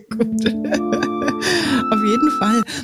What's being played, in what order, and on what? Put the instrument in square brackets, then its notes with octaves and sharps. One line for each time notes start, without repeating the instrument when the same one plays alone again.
[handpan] A3
A3
D4
[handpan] F4 [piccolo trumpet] D6
[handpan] F4
A4
A4
[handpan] C4 [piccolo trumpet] E6